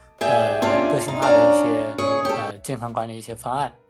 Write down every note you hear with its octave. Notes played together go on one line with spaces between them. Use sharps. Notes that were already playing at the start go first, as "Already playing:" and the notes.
G4 G#4 D5 E5 G5
C3 C#4 D4 F4
D#4
F#2 C#4 D4 D5 F5 A#5
C#3 G#4 C#5
G4 A4